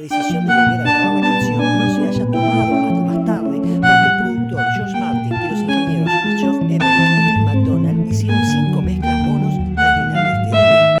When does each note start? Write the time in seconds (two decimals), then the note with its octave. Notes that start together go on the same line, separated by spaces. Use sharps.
0.10 D4 G5
0.30 F3
0.48 A#3 F#5
0.66 A#2
0.85 D4 A5
1.04 G3
1.22 B3 A5
1.41 A#2
1.59 D4 G#5
1.78 G3
1.97 B3
2.16 A#2
2.34 E4 G5
2.53 A3
2.71 C#4
2.90 F3
3.08 E4
3.27 A3
3.46 C#4
3.64 F3
3.83 A#2 F#5
4.02 G3
4.20 A#3
4.38 A#2
4.57 A#2 F#5
4.76 G3
4.94 A#3 G5
5.13 A#2
5.31 F4 A5
5.50 G#3
5.68 C#4 G#5
5.87 E3
6.06 F4 A5
6.24 G#3
6.43 C#4
6.61 E3
6.80 C4 A5
6.99 E3
7.17 A3
7.36 G#2
7.54 C4
7.73 E3
7.91 A3
8.11 G#2
8.29 A#3 G#5
8.48 D3
8.67 F#3
8.84 D#2
9.03 A#3 G5
9.21 D3
9.41 F#3
9.59 D#2
9.77 A3 F#5
9.96 D#3
10.15 F#3 F5
10.33 G#2
10.52 A3 E5
10.71 D#3